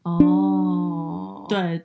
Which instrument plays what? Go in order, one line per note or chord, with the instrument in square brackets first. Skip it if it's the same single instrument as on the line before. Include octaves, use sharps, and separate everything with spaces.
[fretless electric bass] D4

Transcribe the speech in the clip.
哦，对。